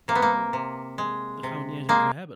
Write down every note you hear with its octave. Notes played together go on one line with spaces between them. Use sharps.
C3 A#3
B3
A#3
C3
G#3
C3
G#3 A#3